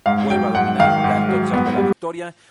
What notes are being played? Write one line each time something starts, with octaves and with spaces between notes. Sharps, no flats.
G#2 F5
F#3 G5
G#2 F#5
D#3 F5
G#2
F#3
B3
G3